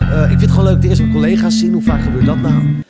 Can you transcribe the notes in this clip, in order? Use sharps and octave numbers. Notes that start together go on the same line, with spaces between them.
F1 F2
A3
D#1 D2 A#3
B2 G#3 A#3 C#4
D3 A#3